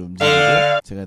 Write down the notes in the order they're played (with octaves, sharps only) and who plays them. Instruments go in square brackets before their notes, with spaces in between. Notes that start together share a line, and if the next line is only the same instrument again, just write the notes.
[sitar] D3 [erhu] F5